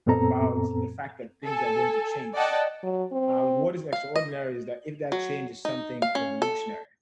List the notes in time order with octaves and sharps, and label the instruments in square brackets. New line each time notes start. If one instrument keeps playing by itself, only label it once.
[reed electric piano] F#2 A#2 B3 C4 A4 A#5
[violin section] A4 G#5
D5 D#5 F#5 G5 A5
[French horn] F#3
C4
[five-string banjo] F5
D#5
F#3
D#4
F5
C#4
A4